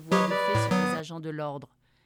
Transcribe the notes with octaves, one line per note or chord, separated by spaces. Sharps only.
F#3 G4 B4 C#5 D#5
B4 D5
A2
F#3 B3 D#6